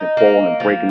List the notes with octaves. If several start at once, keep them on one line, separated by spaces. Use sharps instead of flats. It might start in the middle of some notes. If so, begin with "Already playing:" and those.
Already playing: D#4
A#3
F3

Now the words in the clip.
and falling and breaking